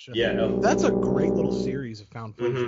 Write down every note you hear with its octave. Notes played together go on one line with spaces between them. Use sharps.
B1 G3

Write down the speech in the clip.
Yeah. Oh, That's a great little series of found footage Mhm.